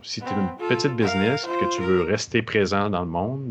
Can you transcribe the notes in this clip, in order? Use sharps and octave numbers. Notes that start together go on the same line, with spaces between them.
B3 C4
F4 A4
A#4 F5
F4 C5
A#4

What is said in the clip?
Si tu es une petite business et que tu veux rester présent dans le monde,